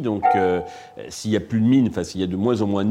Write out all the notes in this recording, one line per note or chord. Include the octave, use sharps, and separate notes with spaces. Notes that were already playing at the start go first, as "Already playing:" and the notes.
A#4 B4 E5 F#5 G5 A5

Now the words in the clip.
Donc, s'il n'y a plus de mines, enfin, s'il y a de moins en moins de